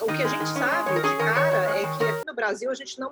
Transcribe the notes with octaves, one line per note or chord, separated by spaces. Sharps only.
D#3 D#4
G#3
D#3
C#4
G#3
D#3 C#5
A#4
C#4 G#4
D#3 A#4
D#3 C#5
D#3
G#3
D#3
D#3 A#4